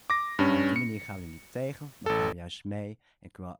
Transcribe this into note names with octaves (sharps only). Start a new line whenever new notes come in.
D6 A#6
G2 C#4
C#7
A1 A4